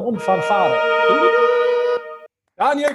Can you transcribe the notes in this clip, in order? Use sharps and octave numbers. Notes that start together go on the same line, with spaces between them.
A#4 D#5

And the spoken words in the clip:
und Fanfare. Daniel